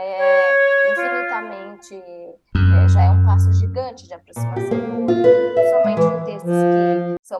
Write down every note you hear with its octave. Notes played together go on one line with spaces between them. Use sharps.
C#5
F4
F#2
A#2
G4
A#3
F4
B4
E5
G#3
E3
F3